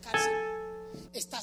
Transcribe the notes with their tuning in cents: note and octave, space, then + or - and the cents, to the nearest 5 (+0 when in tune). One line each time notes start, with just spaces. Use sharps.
A4 +0 G#5 +0